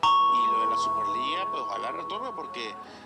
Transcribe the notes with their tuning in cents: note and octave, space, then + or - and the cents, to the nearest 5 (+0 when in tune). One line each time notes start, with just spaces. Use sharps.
A#5 -15 C#6 +0